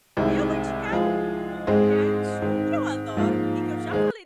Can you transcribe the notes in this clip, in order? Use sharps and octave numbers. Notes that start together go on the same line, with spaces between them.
C2 C3 D#3 G#3
F3 G#3 F4 G#4
G#2 G#3 C4 G#4 C5
G#2 D#3 C4
G#2 F3 A#3 F4 A#4
D#3 G#3 D#4 G#4 C5